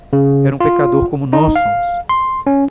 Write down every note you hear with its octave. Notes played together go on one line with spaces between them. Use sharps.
C#3
F4
D#4
F5
C6
C#4